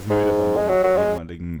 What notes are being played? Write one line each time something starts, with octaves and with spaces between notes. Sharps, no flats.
G#2
G#3
F#3
F#3
G#3